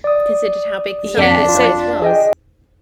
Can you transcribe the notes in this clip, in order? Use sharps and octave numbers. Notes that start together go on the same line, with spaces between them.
D5 D#6
F2 D4 B6
F4
G#4 D#5 G5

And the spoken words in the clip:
considered how big the sample Yeah, so- size was.